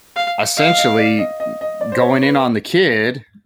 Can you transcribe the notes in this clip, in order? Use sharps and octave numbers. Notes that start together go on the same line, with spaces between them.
F5
D#5 F5
D#5
D5
D#5
D#5
D#5
D5
C5
C#5
B4